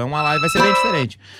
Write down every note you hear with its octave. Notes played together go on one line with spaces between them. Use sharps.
E6
C5 D5 B5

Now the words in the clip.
É uma live, vai ser bem diferente.